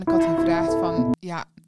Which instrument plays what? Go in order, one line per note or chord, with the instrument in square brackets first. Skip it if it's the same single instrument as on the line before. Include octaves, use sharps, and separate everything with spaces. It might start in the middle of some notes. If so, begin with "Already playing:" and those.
[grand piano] E4
E4
A4
B2